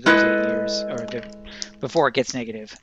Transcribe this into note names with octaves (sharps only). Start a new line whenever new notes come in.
G#3 E4 A4 B4 D#5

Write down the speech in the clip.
those eight years, or the, before it gets negative.